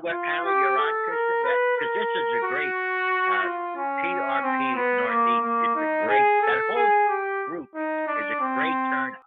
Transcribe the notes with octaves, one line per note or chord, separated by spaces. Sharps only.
F4
G4
A4
A#4
B4
A#4
F#4
F4
C#4
C4
B3
A#3
A#3
D#4
G#4
A4
G#4
G4
D#4
D4
C4